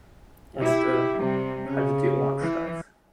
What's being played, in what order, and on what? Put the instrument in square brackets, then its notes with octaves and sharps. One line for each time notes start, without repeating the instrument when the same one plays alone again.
[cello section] E4 [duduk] G4
[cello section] C3 G3
[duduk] C#3 [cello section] C#4
[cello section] E3